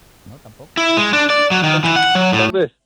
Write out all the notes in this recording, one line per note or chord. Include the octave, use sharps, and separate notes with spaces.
E4
G#3
D4
D5
F#3
D#3
E3
F#5
F#3
A2